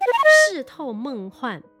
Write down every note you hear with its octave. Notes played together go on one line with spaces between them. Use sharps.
G5
B4
A#5
C#6
D#5